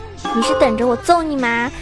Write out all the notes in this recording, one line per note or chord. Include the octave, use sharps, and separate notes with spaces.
D4 D6
A4 C5 C6